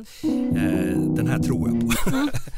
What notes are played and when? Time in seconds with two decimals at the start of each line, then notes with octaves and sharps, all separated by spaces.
0.23 D#4
0.28 B3 C#4
0.51 E2
0.62 D#4
0.73 F#3
0.95 D#3
1.17 B3
1.39 E2
1.61 A#2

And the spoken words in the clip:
att, eh, den här tror jag på.